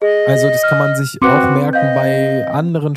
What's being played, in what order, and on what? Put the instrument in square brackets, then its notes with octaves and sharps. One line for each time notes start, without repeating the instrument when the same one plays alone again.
[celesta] G#4 [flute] D#5
[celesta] F6
[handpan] C4 B4 [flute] F#4 [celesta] C6 D6 C#7
[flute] D#5 [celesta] F5 G6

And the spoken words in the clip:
Also das kann man sich auch merken bei anderen